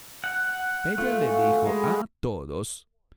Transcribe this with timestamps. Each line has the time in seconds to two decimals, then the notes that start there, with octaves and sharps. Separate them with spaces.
0.24 F#5
0.98 A3 F4 E5
1.22 F#4 G#5
1.67 G#3 B5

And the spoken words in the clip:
ella le dijo a todos,